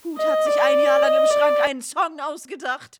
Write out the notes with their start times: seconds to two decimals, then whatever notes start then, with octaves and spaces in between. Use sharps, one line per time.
0.18 D#5
0.47 D5
1.03 D#5
1.31 D5